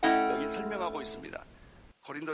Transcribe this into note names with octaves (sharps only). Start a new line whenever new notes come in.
A3 C#4 E4 D#5 F#5 G5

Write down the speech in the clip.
여기 설명하고 있습니다. 고린도